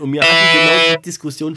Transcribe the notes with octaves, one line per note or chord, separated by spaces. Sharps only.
B4 E5